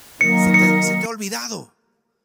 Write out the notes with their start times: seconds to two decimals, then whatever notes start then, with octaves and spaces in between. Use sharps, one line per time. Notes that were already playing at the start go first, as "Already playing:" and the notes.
0.21 D#3 F#3 A#3 D#4 A#4 C#7
0.54 C#7